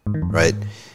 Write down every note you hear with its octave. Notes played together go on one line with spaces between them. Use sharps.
G#2
D#3
F2
G#2